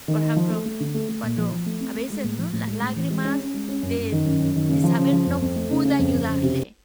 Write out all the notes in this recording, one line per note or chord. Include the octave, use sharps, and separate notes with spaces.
D#3
D#4
F3
A3
A3
D3
A3
A3
A#2
F3
F3
A3
C4
A3
G#3
A2
F3
A2
G#3
A2
E3
G#3
C#4
C#4
G#3
C#4
F#2
F#2
D#3
F#2
F#2
D#3
C#3
F3
C#3
F3
F2
F2
A3
C#3
C#3
F2
F2
C#3
C3